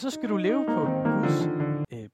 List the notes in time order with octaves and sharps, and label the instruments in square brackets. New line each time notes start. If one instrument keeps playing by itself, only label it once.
[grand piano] D#4
D#4
D#4
[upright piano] A#3 [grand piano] D#4
[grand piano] D#3 [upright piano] C4
[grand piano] D#3 [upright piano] A#3
[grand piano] D3 [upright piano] F3
[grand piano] D3
D3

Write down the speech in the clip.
så skal du leve på Guds øh,